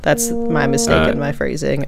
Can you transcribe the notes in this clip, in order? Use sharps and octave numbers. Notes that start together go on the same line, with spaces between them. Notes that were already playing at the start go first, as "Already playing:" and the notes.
A#3